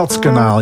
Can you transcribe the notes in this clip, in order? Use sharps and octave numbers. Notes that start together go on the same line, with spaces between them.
A3
A3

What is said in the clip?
Stadskanaal.